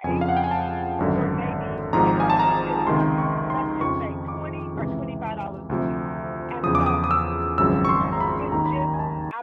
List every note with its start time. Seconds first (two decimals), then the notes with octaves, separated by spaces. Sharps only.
0.04 F2 C#3 F3 G#5
0.21 F5
0.29 F#5
0.37 G5
0.44 G#5
0.51 A5
0.99 G#1 F#2 D3
1.93 G#1 G#2 F3 A#5
2.20 G#5
2.30 A5
2.40 A#5
2.87 C#2 C3 D#3 C6
3.18 C#6
3.50 C6
3.81 F2 C#3 F3 C#6
4.28 D6
4.75 C#2 C3 E3
5.70 D2 C3 F3
6.63 E2 C#3 F3 D#6
6.75 D6
6.86 D#6
7.04 D#6
7.11 E6
7.58 G#1 F#2 C#3 F3 E6
7.85 C#6
7.89 C6
8.13 A#5
8.20 B5
8.52 D#2 D#3 A#5
8.66 B5
8.75 A#5
8.94 G#5
8.99 A5